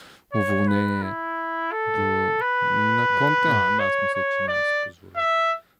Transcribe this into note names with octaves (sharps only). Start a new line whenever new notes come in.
C#5
B4
E4
A4
B4
C#5
C#5
D5
E5